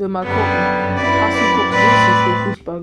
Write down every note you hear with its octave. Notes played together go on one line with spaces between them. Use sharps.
F#2 D3 G3 B3
F#2 F#3 C4 E4 B4 D5
B4 D5
A2 G3 C4 B4 D5